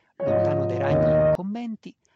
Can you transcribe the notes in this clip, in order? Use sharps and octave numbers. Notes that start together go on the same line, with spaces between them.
C#5
G#2 F3 D#5
C#5
D#2 D#3 D#5
D#5
D#5
D#5